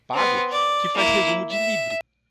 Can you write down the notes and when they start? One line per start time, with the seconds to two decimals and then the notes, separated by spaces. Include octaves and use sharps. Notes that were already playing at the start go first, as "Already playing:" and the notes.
0.13 B3 C4
0.52 D5
0.95 A#3 E4
1.51 E5